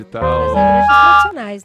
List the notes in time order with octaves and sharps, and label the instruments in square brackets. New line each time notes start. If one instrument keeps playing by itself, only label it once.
[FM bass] D#2 [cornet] C5
[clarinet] G3 [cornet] G#5
[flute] D6 [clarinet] F6